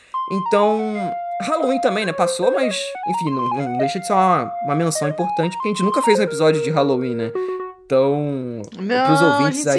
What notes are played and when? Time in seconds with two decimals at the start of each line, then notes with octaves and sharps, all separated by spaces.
0.14 C6
0.30 C6
0.46 A#5
0.63 G#5
0.79 F#5
0.95 F5
2.02 C5
2.06 C#5
2.18 C5
2.43 C5
2.54 C#5
2.63 D#5
2.71 C#5
2.95 F#5
3.03 G#5
3.14 A#5
3.27 C6
3.39 C6
3.51 G#5
3.60 F5
3.67 F#5
3.79 D#5
3.83 F5
4.95 D#5
5.03 C#5
5.11 D#5
5.19 G#5
5.43 A#5
5.60 C6
5.75 C6
5.92 C6
6.04 A#5
6.15 C5
6.27 A#4
7.35 F#4
7.48 F#4
7.60 F#4